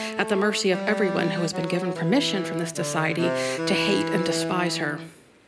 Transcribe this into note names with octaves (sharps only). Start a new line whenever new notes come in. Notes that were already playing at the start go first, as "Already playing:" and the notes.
Already playing: A3
G3
F#3
E3
D3
C3
E3